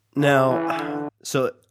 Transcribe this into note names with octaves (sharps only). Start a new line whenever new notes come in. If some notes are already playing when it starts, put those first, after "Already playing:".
C#3
E3
D3